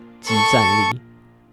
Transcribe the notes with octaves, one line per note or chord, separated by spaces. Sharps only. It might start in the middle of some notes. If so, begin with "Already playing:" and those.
A4 C#6